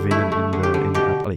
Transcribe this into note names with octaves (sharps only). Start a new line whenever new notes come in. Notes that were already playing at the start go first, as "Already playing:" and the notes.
Already playing: D3 G4
A3 E4
A3
D3
G4
D3
B2 G4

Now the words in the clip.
vinden in de, in de app. Allee,